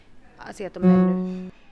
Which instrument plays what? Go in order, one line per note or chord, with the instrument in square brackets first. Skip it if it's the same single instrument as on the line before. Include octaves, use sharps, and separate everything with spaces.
[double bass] F#3